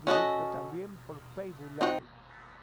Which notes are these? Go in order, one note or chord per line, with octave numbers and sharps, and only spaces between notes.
C#4 F#4 A4 C5 D#5
C4 D#4 F#4